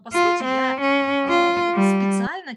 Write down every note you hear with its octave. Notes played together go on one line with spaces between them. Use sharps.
F4
C4
C#4
F4
G3